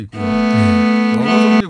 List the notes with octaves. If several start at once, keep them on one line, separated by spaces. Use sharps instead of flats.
A3 B3
A3 B3